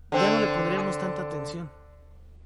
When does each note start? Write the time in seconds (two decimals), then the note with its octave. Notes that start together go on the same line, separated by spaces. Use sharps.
0.12 D3 C4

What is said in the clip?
ya no le pondríamos tanta atención.